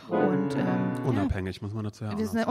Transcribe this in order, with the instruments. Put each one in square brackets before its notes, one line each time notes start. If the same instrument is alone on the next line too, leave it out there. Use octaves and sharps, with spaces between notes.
[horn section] A2 F3 G#3 B3 D4
[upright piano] D3
C#3
C#3
B2
B2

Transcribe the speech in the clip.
und ähm, ja. Unabhängig, muss man dazu ja Wir sind sagen.